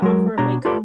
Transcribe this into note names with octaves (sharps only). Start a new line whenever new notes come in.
F#3 G#3 A#4
B2 D4 C#5 A#5
F4 G4 A4 B4 D5